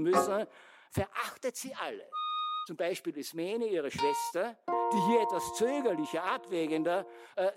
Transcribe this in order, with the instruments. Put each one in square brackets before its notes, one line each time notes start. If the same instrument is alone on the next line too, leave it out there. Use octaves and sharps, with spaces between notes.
[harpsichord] C4 C#4 F4 F#4 G#4
[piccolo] D#6
[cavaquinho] A#4
[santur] F4 A#4